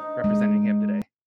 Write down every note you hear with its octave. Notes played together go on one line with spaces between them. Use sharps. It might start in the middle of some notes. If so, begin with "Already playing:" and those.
Already playing: D#4
G#3